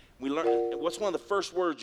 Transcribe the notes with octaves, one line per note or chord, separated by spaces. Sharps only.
F4 A#4 D5 F#5